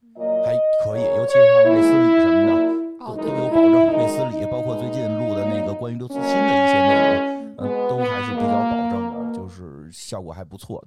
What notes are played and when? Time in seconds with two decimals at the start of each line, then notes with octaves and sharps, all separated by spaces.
0.17 A#2 F#3 A#3 D#5
0.91 F#2 C#3 F#3 C#5
1.28 C#5
1.65 G#2 E3 A#3 E4
2.39 A#2 F#3 A#3
3.14 F#2 E3 G#3 D#4
3.51 E4
3.87 F#2 D#3 G#3 D#4
4.25 D#4
4.62 B2 G#3
5.37 A#2 F#3 A#3
6.10 B2 F#3 A#3 C#4
6.85 F#2 C#3 E3 G#3
7.59 B2 G#3 B3
7.97 B3
8.33 E2 B2 G#3 A#3
9.07 B2 A#3